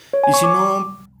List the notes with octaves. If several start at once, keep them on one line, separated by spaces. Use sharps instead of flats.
C#5
G#5
C#6
D6